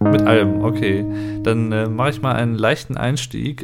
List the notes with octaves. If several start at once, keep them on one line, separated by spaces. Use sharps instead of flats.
G#2 D#4